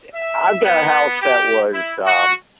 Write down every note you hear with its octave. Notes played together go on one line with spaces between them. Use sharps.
E5
B3
G4
E4
F#4